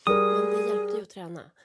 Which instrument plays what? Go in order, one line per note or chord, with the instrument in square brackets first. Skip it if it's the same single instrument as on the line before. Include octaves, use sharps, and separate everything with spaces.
[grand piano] G3 A#4 [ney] G#4 [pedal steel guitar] D#6